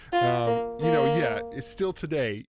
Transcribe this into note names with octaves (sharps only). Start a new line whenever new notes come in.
F4
A#3
A#3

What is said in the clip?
Um, you know, yeah, it's still today.